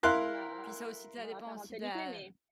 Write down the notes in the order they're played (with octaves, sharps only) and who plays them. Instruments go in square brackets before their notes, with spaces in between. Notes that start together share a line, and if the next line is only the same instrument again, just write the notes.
[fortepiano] E4 A#4 F5 C6 F#6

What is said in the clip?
dans la Puis ça aussi, ça dépend aussi de la, mais-